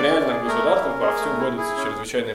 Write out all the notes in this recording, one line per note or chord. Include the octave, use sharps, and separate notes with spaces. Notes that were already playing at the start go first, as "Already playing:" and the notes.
Already playing: D5
C#4
G#4
A3 A#4
E4
C#4
G#4
A3
E4
E4 G#4
C#4